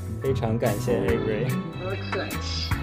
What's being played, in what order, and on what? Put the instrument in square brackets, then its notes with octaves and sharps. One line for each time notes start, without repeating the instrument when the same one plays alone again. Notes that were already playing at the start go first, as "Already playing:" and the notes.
Already playing: [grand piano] F#3 B3
[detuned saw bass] A2
F#2
G2
A2
B2
B2
[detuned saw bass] C3 [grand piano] G3 B3 D4 G4 C5
[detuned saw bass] D3
D3
B2
D3
F#3
E3
C3
A2
G2